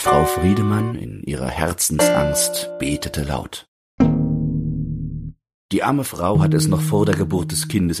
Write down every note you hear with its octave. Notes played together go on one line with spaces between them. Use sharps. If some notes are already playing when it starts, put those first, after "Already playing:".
F#4 D5 F#5 C6 D6
F3 D4
D1 D#3 A#3 C4
D#3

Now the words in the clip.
Frau Friedemann in ihrer Herzensangst betete laut. Die arme Frau hat es noch vor der Geburt des Kindes